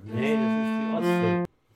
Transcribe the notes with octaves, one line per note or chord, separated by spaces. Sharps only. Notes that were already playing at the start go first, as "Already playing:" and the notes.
A3
F3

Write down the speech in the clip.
Ja. Nee, das ist die Ostsee.